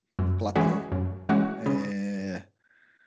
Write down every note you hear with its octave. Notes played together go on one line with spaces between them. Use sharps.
F#2
E3 G#3 C#4 F#4
F#2
E3 G#3 C#4 F#4
C#3